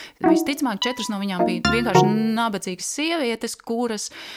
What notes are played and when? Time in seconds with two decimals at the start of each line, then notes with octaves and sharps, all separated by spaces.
0.24 D#4 E4 F#4
0.82 B5
1.39 A#3 D#4 F4
1.65 D2 F4 F6 A6
1.94 D3 F3 F#4 A#4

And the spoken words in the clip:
visticamāk, četras no viņām bija vienkārši nabadzīgas sievietes, kuras